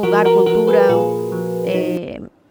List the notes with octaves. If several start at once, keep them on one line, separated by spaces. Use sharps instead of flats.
F3 F#4 A#4
F#4 A#4
F3 F#4 A#4
G#4 B4
A#2 F4 G#4
F3
D#4 F#4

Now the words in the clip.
Hogar, cultura. Eh,